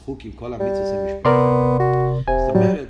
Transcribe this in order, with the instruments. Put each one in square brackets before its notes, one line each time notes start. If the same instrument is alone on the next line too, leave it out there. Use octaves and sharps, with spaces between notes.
[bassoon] G3
[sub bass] C3 [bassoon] B3 [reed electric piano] A#4 D5 C6
[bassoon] F#4
[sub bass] E1 [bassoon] C3 [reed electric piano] G#5
[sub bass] A2 [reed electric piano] F#3 [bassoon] G3